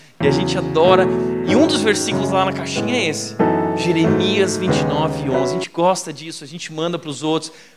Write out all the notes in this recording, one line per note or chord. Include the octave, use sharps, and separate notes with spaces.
E2 C#3 F#3
E2 B2 F#3 A3
G#2 D#3 F#3 C#4
F#2 C#3 G#3
A2 G#3 B3
F#2 E3 B3 D#4 A4
G#2 F#3 A3
D#2 C#3 G#3 B3 D#4
F#3 C#4 F#4 B4 E5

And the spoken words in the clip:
E a gente adora. E um dos versículos lá na caixinha é esse, Jeremias 29, 11. A gente gosta disso, a gente manda para os outros.